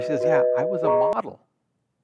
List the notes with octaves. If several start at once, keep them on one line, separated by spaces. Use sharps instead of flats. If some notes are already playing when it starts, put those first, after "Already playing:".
Already playing: F#4 B4 D#5
F#4 B4 D#5
G#4 D#5 A#5 C#6